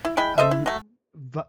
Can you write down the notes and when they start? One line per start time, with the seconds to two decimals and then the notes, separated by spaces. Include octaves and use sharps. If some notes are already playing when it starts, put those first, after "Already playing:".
0.05 E4
0.17 G#3 E4 G5 B5
0.38 A4 C5 D#5 E5
0.51 E4
0.66 F#3 A3